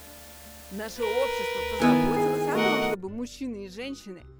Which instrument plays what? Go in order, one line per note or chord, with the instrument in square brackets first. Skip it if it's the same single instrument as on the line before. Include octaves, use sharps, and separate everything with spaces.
[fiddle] A#4 B4
[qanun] D#3 B3 E4 [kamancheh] G#5
[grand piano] G#4
[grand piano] A3 [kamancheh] F#4 D#5 [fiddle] A#4 F#5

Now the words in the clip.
Наше общество позаботилось о том, чтобы мужчины и женщины